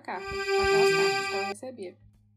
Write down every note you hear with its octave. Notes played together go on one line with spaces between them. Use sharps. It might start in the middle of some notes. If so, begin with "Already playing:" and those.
G4 D7 D#7